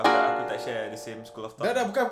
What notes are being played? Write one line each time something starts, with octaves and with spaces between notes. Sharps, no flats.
A#3 D4 F4 F#4 G#4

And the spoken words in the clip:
aku tak aku tak share the same school of thought. Dah dah bukan